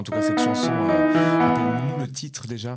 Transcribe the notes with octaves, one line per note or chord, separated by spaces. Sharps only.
D#4
B3
E3
D#4
E3
B3